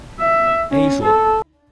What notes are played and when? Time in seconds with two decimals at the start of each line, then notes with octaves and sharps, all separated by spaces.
0.19 E5
0.71 C#4
1.03 A4